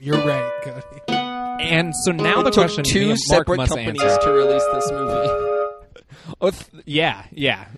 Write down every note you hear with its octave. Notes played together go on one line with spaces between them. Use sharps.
B4 D5
B3 F#5
G#3
G#4 D5 F5 D#6